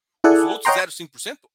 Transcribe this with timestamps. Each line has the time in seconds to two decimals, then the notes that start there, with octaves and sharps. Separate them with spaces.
0.24 E4 G#4 A4 D5 F#5 G#5
0.65 C#5 D#5 F#5 G5 A#5 C6